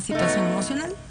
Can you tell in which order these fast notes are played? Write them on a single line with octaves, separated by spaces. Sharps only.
D#4 A3 B3 F#3